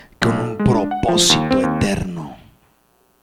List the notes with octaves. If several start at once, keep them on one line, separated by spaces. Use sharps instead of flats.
B1
A4
G#3
D4
F#5
F3
D#2
C4
D#2